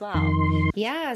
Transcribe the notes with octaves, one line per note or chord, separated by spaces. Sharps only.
F2 D#3 C6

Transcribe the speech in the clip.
well? Yeah,